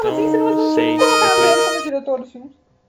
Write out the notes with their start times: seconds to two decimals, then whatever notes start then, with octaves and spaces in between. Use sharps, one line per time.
0.12 D#4
0.99 A#4 D#5